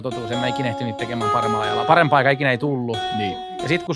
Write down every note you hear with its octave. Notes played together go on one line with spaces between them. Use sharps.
F4
C#4
F4
G#4
G#4
F#4
F#4
F4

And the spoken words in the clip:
totuus, en mä ikinä ehtinyt tekemään paremmalla ajalla. Parempaa aika ikinä ei tullut. Niin. Ja sitten kun